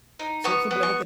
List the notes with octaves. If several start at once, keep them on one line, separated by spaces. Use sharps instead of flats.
D#4
B3 C#6
B3
C#6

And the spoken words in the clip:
Simplemente